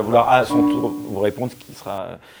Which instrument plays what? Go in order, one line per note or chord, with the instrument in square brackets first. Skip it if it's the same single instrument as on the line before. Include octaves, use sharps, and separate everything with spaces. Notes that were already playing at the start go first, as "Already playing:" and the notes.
[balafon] D4 A#4 D5 F#5 B5 C#6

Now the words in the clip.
vouloir à son tour vous répondre, ce qui sera